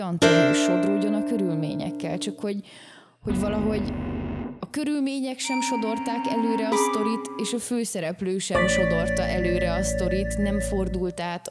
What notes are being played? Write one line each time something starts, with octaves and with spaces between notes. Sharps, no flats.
D4 A#4 C5 E5
F#1 D2 B3
C4 C#4 A#5 D7
G#4 B5 D6
A1 C#5 D5 A6 B6